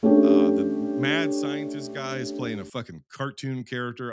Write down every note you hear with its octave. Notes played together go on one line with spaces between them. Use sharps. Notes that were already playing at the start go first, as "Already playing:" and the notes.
A3 C#4 D4 G4